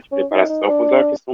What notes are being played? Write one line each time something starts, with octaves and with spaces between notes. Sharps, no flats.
C#4
D#4
D#4
D4